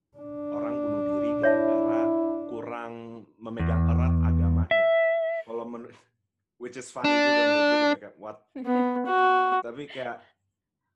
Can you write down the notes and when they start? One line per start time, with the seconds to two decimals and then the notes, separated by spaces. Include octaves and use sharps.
0.17 D4
1.43 E4 C#5 E5 A5
3.59 E2
4.71 E5
7.04 D4
8.66 B3
9.06 F#4